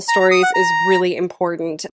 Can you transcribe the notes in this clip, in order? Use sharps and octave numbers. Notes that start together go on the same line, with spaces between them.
A#5
A#5
D#6
F#5
A#5